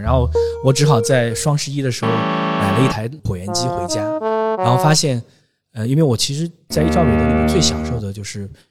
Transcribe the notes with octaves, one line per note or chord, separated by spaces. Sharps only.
D#2
A#4
E3 G3 A3 C#4
F3
D#4
A3
F#3
D#2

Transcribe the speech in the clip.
然后我只好在双十一的时候买了一台椭圆机回家，然后发现，呃，因为我其实，在一兆韦德里面最享受的就是